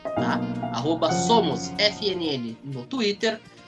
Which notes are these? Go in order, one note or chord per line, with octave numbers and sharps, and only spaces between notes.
D#5
B1 B2 A#3 F5
F5
F#2 C#3 F3 F#5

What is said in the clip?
tá? Arroba SomosFNN no Twitter.